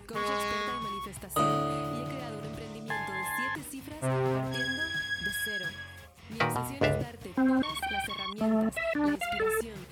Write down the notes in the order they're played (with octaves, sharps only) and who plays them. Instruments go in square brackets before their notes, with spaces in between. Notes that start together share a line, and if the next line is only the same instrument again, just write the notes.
[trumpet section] G#3 [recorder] C#6
[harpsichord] A2 D3 [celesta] D#6
[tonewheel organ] G#5 A5 C6
[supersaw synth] C3
G#6
[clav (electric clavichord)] A#2 D#3 F#4 A#4 B4
B2
G1 C#2 D4 E5 F5
[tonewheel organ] C4
C#6
G5
C#6
A3
E5
D4
F5
A4